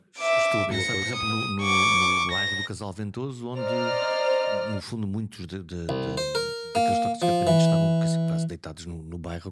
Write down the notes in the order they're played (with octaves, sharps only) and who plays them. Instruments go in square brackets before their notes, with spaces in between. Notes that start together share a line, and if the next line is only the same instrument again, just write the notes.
[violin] E5 D6
A#6 C#7
D#6
C#6 D6
A#6
[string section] C5 D5 D#5 A#5 F6
[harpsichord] C2
C5
A#4
A#3
F3
E3